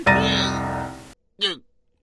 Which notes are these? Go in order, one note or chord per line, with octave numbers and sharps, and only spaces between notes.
F1 C2 A#5 A6 A#6 D#7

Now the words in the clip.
嗯嗯。